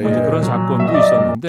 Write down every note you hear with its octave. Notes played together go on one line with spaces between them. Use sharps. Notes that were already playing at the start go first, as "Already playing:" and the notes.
A#2 D#5
F#3
F#3 E5
D#5
D5
D#5
A#2